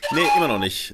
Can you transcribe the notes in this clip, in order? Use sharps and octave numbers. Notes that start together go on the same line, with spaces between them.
D5
A#5
F6
C#6
G#5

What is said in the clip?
Nee, immer noch nicht.